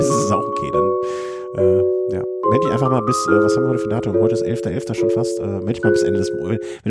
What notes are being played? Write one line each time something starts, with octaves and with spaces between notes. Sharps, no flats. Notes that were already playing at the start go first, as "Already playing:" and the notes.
Already playing: D4 F4 G#4 C#5 D6
C#6
C#6
C#6
F#4 B4 D5 C#6
F#4 B4 D5
E4 G#4 C5 C6
E6
D6
D#6
E4 G#4 C5 F6
F4 A4 C#5
F4 A4 C#5
F4 G#4 C5 F#6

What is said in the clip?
ist es auch okay. Dann äh, ja, melde dich einfach mal bis. Äh, was haben wir heute für ein Datum? Heute ist 11.11. .11. schon fast. Äh, melde dich mal bis Ende des Monats. Wenn